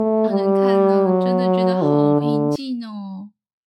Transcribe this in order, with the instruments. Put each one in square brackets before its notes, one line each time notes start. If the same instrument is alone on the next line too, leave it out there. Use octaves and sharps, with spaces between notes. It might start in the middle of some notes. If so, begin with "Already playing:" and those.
Already playing: [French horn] A3
G3
F#3
D3
D3